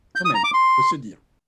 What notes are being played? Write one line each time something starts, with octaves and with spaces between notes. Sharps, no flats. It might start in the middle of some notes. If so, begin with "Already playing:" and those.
G6
D#6
A#5
D6
C6